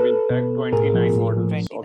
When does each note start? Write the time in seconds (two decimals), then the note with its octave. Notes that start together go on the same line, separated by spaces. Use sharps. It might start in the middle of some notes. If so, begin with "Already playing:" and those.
Already playing: A4 B4
0.30 B2
0.72 A2 G#4 A#4
0.94 F3
1.16 A2
1.37 F3